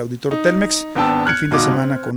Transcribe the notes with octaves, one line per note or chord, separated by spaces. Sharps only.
D#4
G#1 B3 D4 G5 A5 E6
F6 F#6 G#6 C#7
G1 B2 D#4 F5 D6
C4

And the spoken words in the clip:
Auditorio Telmex. Un fin de semana con